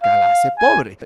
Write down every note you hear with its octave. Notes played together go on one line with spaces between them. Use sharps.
F5
G#5